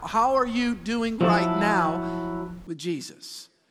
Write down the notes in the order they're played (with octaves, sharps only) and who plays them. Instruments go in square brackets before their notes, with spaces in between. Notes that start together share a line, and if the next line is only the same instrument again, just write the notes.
[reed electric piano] F3 [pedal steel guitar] F#3 E4 A5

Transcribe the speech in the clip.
How are you doing right now with Jesus?